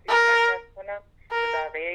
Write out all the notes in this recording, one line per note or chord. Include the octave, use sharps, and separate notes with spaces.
A#4
A#4